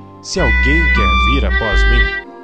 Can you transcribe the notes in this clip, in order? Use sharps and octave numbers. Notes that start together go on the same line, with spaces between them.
B1 B4
D6
G4
G#1